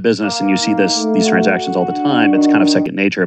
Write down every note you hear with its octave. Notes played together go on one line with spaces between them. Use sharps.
A#3
D#4
A3
F#4
D4
D#3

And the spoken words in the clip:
business and you see this these transactions all the time, it's kind of second nature.